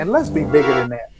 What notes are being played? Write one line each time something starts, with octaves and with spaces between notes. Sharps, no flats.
D2 G2
E4 F#4 G4 A#4 E5 F5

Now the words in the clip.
and let's be bigger than that.